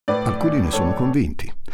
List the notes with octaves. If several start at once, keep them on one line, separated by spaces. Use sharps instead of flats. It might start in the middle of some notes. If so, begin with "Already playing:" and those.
A2 B4 D5
E3
A2 A4 C#5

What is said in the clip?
Alcuni ne sono convinti.